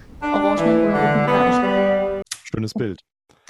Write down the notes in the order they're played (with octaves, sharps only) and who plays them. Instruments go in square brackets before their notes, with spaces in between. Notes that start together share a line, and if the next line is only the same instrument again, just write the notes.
[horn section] D4
E3
D3
B3
G3